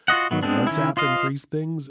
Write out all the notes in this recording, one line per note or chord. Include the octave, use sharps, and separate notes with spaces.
F4 F#4 D#5 F#5
D#3 F#3 B3
G#3 B3 C4 D4
D#3 C#4 E4
F4 C5 D#5 F5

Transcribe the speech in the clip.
Uh, WhatsApp increased things.